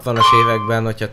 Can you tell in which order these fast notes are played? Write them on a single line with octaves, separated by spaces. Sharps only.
F#6 C6 D6